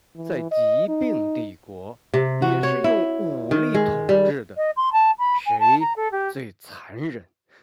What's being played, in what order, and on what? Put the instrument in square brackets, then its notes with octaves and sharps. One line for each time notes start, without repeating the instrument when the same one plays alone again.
[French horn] E3
D#5
D#4
[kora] C3
F#4
C#5
E4
D#3
G#3
G3
[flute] D#5
C6
A5
B5
G#5
A5
A#5
A4
G4